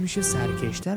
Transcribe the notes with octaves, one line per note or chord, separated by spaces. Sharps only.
F#1 G2 F3 G4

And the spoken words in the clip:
میشه سرکشتر